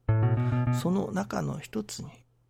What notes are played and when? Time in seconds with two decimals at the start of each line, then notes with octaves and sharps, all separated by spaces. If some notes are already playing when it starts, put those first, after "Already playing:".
0.09 A2
0.23 B2
0.37 B2
0.52 B2
0.67 B2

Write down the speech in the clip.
その中の一つに